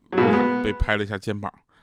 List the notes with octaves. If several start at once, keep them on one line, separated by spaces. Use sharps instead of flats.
F#3
B2
A#3
G#3
B3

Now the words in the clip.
路上被拍了一下肩膀，